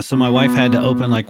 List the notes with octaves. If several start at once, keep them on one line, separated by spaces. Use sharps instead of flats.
B2
B3
B3
B2